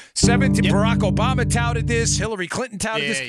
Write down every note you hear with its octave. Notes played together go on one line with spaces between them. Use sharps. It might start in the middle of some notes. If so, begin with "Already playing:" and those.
C2 G2 D3 G3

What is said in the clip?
17 Yep. Barack Obama touted this, Hillary Clinton touted Yeah, this.